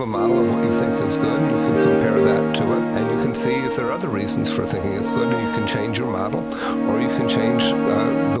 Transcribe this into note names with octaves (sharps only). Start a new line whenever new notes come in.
D#3 A#3 C#4 F4
G4
G4
F4
G4
D#3 A#3 C#4 A#4
A#4
D#3 A#3 C#4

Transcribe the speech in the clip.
a model of what you think is good, and you can compare that to it, and you can see if there are other reasons for thinking it's good, and you can change your model, or you can change uh, the